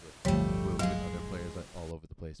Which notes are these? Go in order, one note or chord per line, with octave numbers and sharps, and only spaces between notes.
D1 G1 D3 F3 G3 A3 C#5
F#3 G#3 G#4 F5